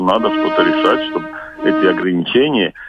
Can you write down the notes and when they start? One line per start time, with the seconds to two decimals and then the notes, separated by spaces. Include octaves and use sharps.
0.16 D#4
1.57 D#4